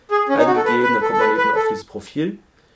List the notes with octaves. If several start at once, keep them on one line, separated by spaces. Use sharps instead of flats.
G#4
C#4
D#4
F#4
A4
B4
B4
A4
A4
B4
B4
A4